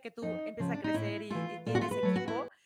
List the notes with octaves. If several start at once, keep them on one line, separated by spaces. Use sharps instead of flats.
F2 D#4
C#3 F3
D4
D#4
A2 E4
E3 A3 F4
A#2 F4
F#4
F4
B4
F#3 A3
F#4
E4